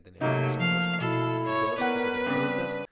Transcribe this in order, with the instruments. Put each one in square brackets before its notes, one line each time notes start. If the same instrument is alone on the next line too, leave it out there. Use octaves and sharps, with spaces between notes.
[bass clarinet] C3 [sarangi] F#3 [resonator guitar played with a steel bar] A3 A#3 D#4
[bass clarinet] F3 [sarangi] F5
[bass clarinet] B2 [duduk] E4 [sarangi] A4
[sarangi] C#5
[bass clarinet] B3 [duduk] A#4 [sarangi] B4 [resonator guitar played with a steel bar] D5 F#5
[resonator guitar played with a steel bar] G2 C#3 D4 [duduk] C4